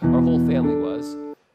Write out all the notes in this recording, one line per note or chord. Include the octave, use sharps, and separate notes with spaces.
E2 B2 E3
D4 A4